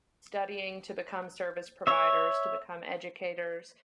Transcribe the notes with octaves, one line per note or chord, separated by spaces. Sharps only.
C#5 E5